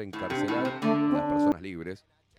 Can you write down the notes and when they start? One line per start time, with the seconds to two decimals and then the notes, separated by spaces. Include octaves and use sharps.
0.13 A2
0.30 C3
0.36 D4
0.48 A2
0.59 C4
0.65 C3
0.82 D3 A3
1.10 C4
1.15 D4